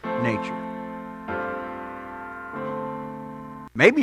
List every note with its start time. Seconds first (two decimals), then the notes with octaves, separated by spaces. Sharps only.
0.04 F3 A3 C4
1.28 G2 G3 C4 F4 A4
2.53 D3 A3 C4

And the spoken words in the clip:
nature. Maybe